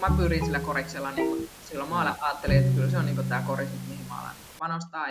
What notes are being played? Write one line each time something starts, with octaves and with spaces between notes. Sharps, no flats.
D2 D3 F#3
E3 G#4
E4 G4 A#4
C3 F#3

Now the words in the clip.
mä pyrin sillä koriksella, niin silloin mä mm. ajattelin, että kyllä se on niin tämä koris nyt, mihin mä alan niin panostaa.